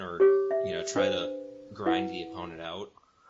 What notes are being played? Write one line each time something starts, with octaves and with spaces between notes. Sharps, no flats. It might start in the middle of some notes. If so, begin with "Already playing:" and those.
G4 C#5 D6
E5
D4 B4 C5
E4 B4 F#5